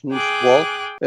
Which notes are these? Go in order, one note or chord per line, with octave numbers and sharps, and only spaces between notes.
G#4 G5 D6 F#6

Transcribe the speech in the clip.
do mundo de futebol,